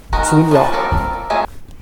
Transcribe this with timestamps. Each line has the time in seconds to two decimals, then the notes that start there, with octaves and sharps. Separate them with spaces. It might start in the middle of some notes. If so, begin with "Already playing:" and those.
0.13 D#3 F#4 A#4
0.51 F3 G3 A5
0.72 A#3 C4 A4 A#4 D5
1.30 A3 A#3 F4 G#4